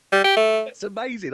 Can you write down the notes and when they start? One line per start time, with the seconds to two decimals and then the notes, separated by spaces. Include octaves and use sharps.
0.12 G3
0.24 G4
0.36 A3